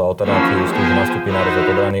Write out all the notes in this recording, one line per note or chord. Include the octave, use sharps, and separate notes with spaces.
D#3 F3 F#3 A#3 C#4 E4
F3 B3 G#4 C5 G5 G#5
D#4 E4 F#4 B4 C5